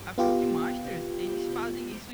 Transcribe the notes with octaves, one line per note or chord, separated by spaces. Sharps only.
B3 F4 G4